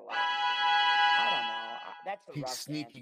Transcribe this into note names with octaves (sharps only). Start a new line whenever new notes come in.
G#5 B5 E6 F#6 G#6